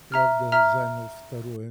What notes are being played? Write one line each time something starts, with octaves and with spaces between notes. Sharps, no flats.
E5 A#5 F6
E5 A#5 F6